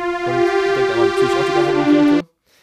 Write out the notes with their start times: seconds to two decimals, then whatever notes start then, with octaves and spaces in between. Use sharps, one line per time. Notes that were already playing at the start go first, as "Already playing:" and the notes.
Already playing: F4
0.21 G4
1.11 F4
1.56 D4